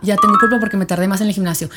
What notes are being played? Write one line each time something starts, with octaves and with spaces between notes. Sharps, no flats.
D6
D#6
C#6
E6
G#6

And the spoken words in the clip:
Ya tengo culpa porque me tardé más en el gimnasio.